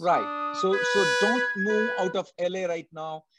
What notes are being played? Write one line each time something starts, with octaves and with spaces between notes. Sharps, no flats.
D4 D#6
B4 G#6
B4